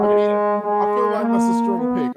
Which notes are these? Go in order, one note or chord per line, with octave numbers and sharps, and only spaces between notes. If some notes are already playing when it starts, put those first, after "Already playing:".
Already playing: G#3
G#3
A#3
B3